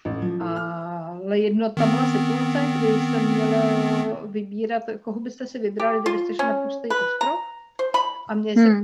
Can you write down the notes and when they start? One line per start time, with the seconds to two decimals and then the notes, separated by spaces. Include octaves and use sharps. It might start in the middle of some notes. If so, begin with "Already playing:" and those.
0.05 A1
0.22 F3
0.40 A2
0.56 F6
1.77 D#3 B3 C4
5.79 G4
6.06 F4
6.39 C#4
6.90 B4
7.21 A#5
7.79 C5
7.94 B5